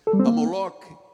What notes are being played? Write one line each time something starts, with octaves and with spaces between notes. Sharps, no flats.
A4
G3
C4
A#3